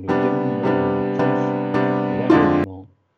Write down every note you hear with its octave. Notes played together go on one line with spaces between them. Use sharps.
C3 G3 B3 D4
C3 G3 B3 D4
C3 G3 B3 D4
C3 G3 B3 D4
F2 D3 G#3 D4 F4